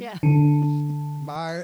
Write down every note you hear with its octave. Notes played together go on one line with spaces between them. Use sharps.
D3